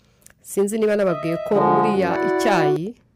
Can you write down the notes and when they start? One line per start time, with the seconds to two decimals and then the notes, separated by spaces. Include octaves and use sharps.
1.08 D#5 E5
1.52 D3 F3 G#3
1.92 F#2 F#4
2.09 E4 D5 F#5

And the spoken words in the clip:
Sinzi niba nababwiye ko buriya icyayi